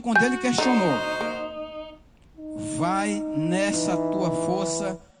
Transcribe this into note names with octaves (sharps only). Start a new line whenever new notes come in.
F#4 G#5 G6
D3 F#3 D#4 F#4 C5
A#3
D#4
E3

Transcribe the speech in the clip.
quando ele questionou: Vai nessa tua força